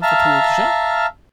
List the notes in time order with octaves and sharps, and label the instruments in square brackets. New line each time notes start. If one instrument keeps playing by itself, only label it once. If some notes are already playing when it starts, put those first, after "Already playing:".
[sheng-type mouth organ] E5 F5 A5 A#5 F6